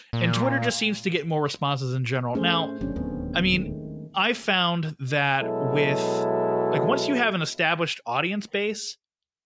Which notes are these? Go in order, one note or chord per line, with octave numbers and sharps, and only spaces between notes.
A#2
A3 C#4 G#4 C5
G1 C3 F#3 C#4 D4
D1 D#2 B3 C4
D#3 G#3 A3
B2 F#3 G#3 E4 A4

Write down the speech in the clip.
and Twitter just seems to get more responses in general. Now, I mean, I found that with like once you have an established audience base,